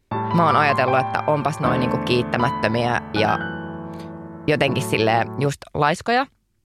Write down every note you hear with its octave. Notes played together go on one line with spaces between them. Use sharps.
A2 G3 A5
B5
D6
C6
G5
E2 D3 A3 C5
B5
F#2 E3 A3 F#6
G6
F#6
A2 F#3 A3